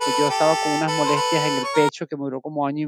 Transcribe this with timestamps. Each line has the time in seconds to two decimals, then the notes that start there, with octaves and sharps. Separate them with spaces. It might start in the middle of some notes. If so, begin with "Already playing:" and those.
0.01 A4 B4
0.29 G4 A4
0.87 A4 B4
1.06 C5
1.16 A4 B4
1.64 C#5
1.74 A#4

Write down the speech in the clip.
Pues yo estaba con unas molestias en el pecho que me duró como año y